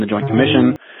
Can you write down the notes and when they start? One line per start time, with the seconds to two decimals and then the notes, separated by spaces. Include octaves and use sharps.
0.22 C#3
0.29 A2
0.36 D3
0.43 G#2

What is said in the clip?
the Joint Commission.